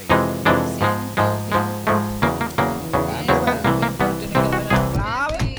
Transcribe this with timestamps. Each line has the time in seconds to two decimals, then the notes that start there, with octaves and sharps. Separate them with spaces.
0.10 F2 C3 E3 G#3 D#4
0.45 F2 C3 E3 G#3 D4
0.81 G#2 F3 G#3
1.17 G#2 F3 G#3
1.52 G#2 F3 G#3
1.87 G#2 F3 G#3 A3
2.22 E2 C#3 F#3 A#3
2.41 A#3
2.58 E2 C#3 F#3 A#3
2.93 E2 C#3 F#3
3.28 E2 C#3 F#3 C4
3.47 B3
3.64 C2 C3 E3 A#3
3.82 A#3
4.00 C2 C3 E3 B3
4.35 C2 C3 E3 C4
4.53 F#4
4.70 C2 C3 E3 G#4